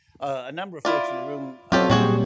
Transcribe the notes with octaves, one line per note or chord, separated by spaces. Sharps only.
E4 F4 D5
F#3 C4 F4 G4 A4 C#5
A#2 G3 C4 F#4 G#4